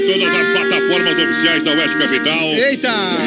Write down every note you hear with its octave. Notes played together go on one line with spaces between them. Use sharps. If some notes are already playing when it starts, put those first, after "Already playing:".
F4
C#4
A#3
A#3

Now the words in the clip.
Plataformas oficiais da Oeste Capital. Eita!